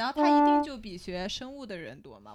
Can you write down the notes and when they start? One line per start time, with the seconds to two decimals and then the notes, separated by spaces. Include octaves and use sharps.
0.18 D4